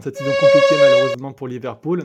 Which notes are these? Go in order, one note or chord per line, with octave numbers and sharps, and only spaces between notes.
C#5